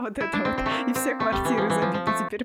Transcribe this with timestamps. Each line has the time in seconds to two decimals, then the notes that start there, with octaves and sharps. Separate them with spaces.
0.20 E4
0.33 D4
0.45 C4
0.58 C4
0.66 A3
0.71 A#3
0.95 C4
1.20 A3
1.32 G3
1.45 E3
1.58 F3
1.70 E3
1.82 F3
1.94 F3
2.07 A3